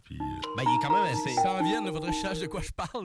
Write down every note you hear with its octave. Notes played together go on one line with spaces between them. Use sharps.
D#4
A#4 C6
D#4 A#5
A#4 A#5
D#4
A#4 G5
D#4
A#4
D#4
A#4